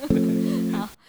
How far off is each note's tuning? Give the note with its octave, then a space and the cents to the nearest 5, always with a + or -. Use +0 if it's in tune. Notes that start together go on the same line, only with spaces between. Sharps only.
F3 +5 A3 +0 C4 +40